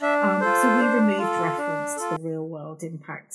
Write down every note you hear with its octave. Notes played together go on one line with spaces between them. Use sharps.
D4 E5
F4 A4 C5
D4
F4 A4
D4
F4 A4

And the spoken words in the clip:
Um, so we removed reference to the real world impact.